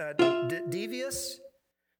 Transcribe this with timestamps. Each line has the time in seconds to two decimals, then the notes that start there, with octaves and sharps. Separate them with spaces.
0.19 F4 E5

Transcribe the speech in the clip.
uh, de- devious.